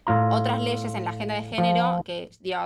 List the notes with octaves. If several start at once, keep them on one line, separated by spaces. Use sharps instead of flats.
A2 F4 A#5
F3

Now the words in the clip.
otras leyes en la agenda de género que,